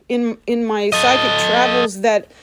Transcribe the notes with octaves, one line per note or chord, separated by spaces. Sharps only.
A4 D#5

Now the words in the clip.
in in my psychic travels that